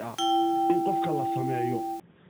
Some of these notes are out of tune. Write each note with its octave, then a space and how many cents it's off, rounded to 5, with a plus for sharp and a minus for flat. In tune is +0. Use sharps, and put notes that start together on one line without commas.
E4 +30 G5 -5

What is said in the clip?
ah in qofka la sameeyo.